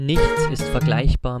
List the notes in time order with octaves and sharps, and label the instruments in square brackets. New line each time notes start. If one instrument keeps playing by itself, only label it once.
[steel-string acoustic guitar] A#3 D#4 G#4 C#5 [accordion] A#4
[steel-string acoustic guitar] D#3
A#3 D#4 G#4 C#5
D#3